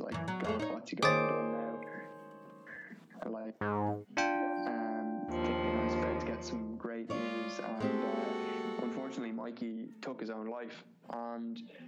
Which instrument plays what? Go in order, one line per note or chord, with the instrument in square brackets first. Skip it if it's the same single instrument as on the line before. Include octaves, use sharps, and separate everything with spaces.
[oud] F#2 E3
F#3
F2 G#3 A3
D#4 C#5
[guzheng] D#3 [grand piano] G#4 C5 C#5 [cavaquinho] D6 [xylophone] D#6 A6
[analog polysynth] G#2
[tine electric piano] D4 F4 G5
[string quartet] D#2 F3
[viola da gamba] G#3 F4 [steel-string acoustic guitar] C#5 D5
[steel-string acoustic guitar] G#3 C4 G4 [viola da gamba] A#3 F#4 A4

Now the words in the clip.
like, "God, what's he gone and done now?" Like um, thinking I was about to get some great news, and uh, unfortunately, Mikey took his own life, and